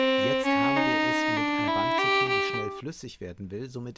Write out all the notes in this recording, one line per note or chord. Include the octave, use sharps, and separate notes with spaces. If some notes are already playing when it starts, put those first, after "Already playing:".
Already playing: C4
C#4
D#4
D4
E4
G4
G4